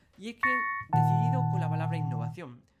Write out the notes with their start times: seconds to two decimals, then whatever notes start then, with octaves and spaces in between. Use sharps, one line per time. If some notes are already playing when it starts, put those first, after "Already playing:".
0.43 C#6 A6 A#6 C#7
0.93 A#2 D#3 F#5 A5